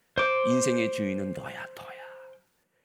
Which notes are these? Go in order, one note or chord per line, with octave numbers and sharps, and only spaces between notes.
C5 D6